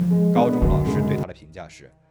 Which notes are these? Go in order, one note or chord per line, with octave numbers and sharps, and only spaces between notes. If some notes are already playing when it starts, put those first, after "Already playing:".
Already playing: F3
G#3
B3 D4
F#2 D3
C#3 G#3